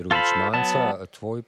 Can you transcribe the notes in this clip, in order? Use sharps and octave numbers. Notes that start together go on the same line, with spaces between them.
F4 A4 C5 F5 B5
F#3 B3 A5